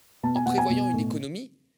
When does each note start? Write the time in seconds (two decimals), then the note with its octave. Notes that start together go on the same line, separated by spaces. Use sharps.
0.23 B2 A5
0.36 G#5
0.46 B2 F#5
0.58 G#5
0.70 B2
0.93 A2